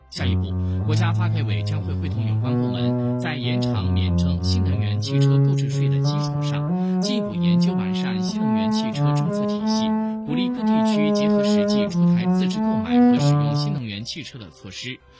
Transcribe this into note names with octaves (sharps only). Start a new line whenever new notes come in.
F#2
F#2
A2
A2
G#2
F#2
A2
B2
B2
B2
F#2
F2
F#2
G#2
C#3
C#3
D3
D3
F#3
G#3
F3
F#3
A3
D3
G#3
A3
B3
A3
G#3
F3
F#3
A3
B3
D3